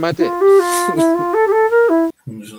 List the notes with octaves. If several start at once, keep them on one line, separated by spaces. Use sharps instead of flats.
E4
F4
G4
F4
E4
F4
A4
G4
A4
A#4
E4